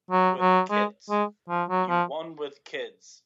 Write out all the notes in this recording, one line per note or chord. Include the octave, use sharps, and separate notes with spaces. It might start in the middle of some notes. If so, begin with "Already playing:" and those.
F#3
F#3
G#3
G#3
F3
F#3
F3